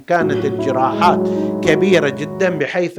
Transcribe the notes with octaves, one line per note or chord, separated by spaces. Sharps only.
A2 F#3 F#4
F#4
E4
E4
G#3
F#3
D#4
F#4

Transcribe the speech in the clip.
كانت الجراحات كبيرة جدا بحيث